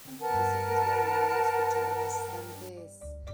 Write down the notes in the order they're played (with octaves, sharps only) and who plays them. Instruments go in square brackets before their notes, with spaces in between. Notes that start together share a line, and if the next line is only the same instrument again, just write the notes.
[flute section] A#4 B4 F#5 A5